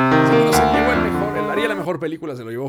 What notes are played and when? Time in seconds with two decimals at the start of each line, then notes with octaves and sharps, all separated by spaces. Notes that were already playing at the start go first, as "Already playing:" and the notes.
Already playing: C3
0.11 D#3
0.32 A#3
0.53 D2
0.74 D4
0.94 F2
1.14 D3
1.35 G#3
1.56 D4